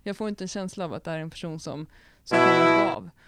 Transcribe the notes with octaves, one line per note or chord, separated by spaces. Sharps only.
B2 E4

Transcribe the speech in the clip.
Jag får inte en känsla av att det är en person som, som kommer att gå av.